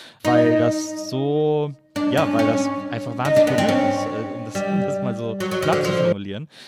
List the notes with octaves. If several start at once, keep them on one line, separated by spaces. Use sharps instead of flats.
D#4
D4
C#4
C#4
D#4
D4
B3
C4
C#4
G3
F#3
F#3
F3
D3
F3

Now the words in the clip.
weil das so, ja, weil das einfach wahnsinnig berührend ist, äh, um, das, um das mal so platt zu formulieren.